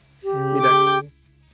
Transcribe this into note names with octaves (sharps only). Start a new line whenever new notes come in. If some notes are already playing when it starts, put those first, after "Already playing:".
G4
G5 D6